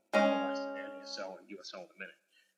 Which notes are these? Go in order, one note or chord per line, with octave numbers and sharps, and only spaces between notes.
G#3 C#4